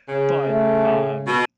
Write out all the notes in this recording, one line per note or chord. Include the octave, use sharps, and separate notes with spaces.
C#3
A3
B2